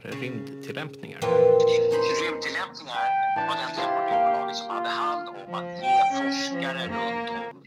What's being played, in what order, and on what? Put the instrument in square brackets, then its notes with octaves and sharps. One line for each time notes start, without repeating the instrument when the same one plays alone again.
[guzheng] C#3
F2 A#2 E3 C4 F4 B4
C#4 D#4 C5 B5
[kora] B4 [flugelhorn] G5
[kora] E3 D4 [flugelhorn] A5
[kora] E4 F4 C5 [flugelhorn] G4
[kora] A#3 F5 G5
[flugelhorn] F4
[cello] F3
G5
C#4
F3
A#3